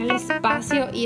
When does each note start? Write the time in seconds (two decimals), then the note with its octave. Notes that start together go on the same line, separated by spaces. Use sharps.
0.10 F#4
0.30 D#4
0.50 D4
0.71 D4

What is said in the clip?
el espacio y